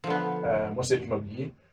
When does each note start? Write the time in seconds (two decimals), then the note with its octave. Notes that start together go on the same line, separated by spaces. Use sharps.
0.04 F3
0.07 D3
0.10 B3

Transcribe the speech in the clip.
moi, c'est l'immobilier.